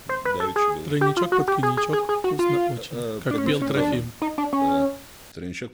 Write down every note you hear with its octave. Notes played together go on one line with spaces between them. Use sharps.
C5
B4
A4
G#4
G4
F4
F#4
G4
G#4
G#4
G#4
G#4
F#4
F4
D4
C#4
C4
C#4
D4
D#4
D4
C#4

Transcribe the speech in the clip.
давеча был. Тройничок под коньячок, вкусно очень. Э, как пел. Трофим. Э, Тройничок